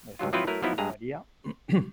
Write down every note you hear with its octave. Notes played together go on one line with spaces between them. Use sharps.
C#2 G2 F#3 F4
F3 F#3 C4 E4 F4 B4
F#3 A3 E4 A#4 B4
F3 F#3 B3 D#4 E4
G2 G#3 G#4 A#5